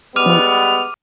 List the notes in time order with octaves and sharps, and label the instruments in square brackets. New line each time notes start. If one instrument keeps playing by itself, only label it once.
[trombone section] G3 G#3 B3 [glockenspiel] D6 F6 D#7 [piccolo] F7